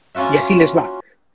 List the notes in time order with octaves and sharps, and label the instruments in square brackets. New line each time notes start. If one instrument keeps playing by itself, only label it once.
[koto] A#3 C#4 F4 F#4 E5